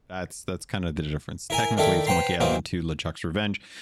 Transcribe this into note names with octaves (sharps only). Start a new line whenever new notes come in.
E4 A#4 G#5
D#3 D4 E4 A4 G5 B5
B4 C5 F#5 G5 A#5 C6
E3 F#3 A#3 C4 D#4